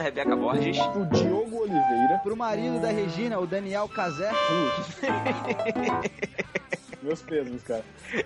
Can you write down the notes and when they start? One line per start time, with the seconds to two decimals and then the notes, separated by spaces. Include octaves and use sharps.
0.25 B3 D4 F#4
0.52 C#3 A3
0.76 D5 F5 B5
1.11 A1 F#4 A#4 C5
1.24 E4
1.70 G5
2.50 E3
3.93 E6
4.31 C5 D5
5.08 A1 A5 G6
5.26 B3 C#4 D4
5.45 G3
5.59 E5
5.75 D#3 B3 G#4
5.89 E2 F4 F#5 B5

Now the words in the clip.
Rebeca Borges. Pro Diogo Oliveira, pro marido da Regina, o Daniel Cazé, Putz. Meus pesos, cara.